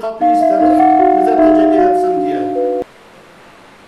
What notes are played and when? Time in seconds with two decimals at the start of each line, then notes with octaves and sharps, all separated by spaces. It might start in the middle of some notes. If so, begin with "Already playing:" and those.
0.20 D#4 F5
0.41 E5
0.60 D#4 F5
0.79 F#5
0.99 F#4 F5
1.38 D#4 E5
1.78 F#4 F5
2.16 D4
2.55 B4